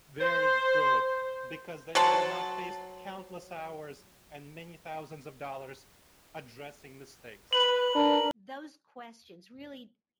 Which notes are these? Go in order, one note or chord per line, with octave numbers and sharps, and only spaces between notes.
C5
F#3 C5 F#5 A5
B4 F#7
D4 A#4